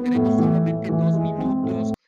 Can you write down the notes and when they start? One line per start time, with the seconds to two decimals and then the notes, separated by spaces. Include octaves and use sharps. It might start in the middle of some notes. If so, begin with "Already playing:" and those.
Already playing: B3
0.15 A2
0.38 E3
0.65 A2
0.89 E3
1.13 G#3
1.38 C4
1.63 A2